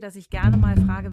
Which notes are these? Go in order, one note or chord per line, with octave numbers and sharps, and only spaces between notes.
C#3
A2
G#2
G2
F#2